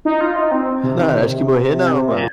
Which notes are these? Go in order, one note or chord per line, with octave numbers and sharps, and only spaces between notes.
D#4
F4
D#4
C4
C3
D#3
C3
C3
A#2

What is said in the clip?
Não, acho que morrer não, mano.